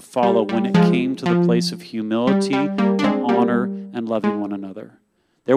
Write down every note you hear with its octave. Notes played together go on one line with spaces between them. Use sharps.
G3
G3
F3 G#3
F3
G3
G3
G3 A#3
D4
G#3 C4
G3 A#3
G#3